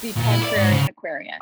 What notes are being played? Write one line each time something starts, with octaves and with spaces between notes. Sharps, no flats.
A#2
E4
D5
G#2
C#3